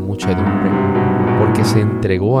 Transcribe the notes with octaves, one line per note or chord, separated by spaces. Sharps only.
F#2
G#2
G2
C3
B2
A#2
B2
A#2
A2
A#2
A2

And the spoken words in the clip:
muchedumbre, porque se entregó